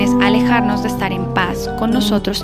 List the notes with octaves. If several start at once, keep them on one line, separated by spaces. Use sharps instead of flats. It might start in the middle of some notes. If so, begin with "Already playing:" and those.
Already playing: B3
A#3
G#3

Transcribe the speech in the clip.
es alejarnos de estar en paz con nosotros